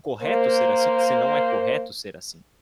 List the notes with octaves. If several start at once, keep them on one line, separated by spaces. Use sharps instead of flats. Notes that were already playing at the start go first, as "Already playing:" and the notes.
A#3 C5